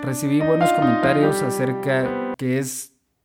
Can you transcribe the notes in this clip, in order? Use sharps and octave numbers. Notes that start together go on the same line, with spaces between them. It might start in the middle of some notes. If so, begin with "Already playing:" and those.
Already playing: D4 D5
D#4 D#5
F4 F5
D#4 D#5
F3 F4
G3 G4
C4
B3